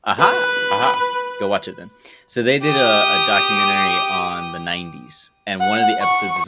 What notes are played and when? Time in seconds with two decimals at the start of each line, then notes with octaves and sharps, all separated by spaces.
0.20 B4
2.64 G4 D#6
5.60 F#5
6.02 C#6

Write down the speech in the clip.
Aha, aha. Go watch it then. So they did a, a documentary on the '90s, and one of the episodes is